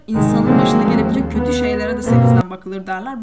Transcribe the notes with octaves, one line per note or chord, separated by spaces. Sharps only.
G#1 C3 D#3 G#3
D3 F3 F#3 G#3 A#3 C4
D#2
B3
G2 B2 A#3 C4